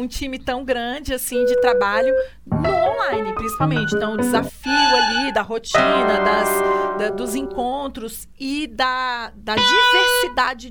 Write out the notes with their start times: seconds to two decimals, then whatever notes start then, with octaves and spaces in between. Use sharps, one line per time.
1.33 B4
1.93 C5
2.52 D#2
2.64 E5
2.86 C#5
3.12 A4
3.37 D#6
3.60 D#3
3.76 F#6
3.91 G#3
4.19 B3
4.35 F#1
4.68 G#5 A5 F#6
5.75 F#3 G3 D4 D#4 G4 D#5 E5 C6
9.57 B4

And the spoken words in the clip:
um, time tão grande assim de trabalho no online, principalmente. Então, o desafio ali da rotina, das, da, dos encontros e da, da diversidade